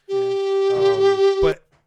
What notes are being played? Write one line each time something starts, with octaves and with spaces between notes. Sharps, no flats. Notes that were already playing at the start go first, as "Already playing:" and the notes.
G4